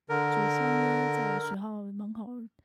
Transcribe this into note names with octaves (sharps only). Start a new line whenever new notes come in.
D3 A#4